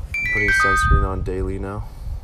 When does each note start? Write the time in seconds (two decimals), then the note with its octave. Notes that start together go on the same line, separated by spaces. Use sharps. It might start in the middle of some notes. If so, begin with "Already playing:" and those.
0.14 D7
0.26 B6
0.37 C#7
0.48 G6
0.60 D#6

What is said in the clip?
i'm putting sunscreen on daily now.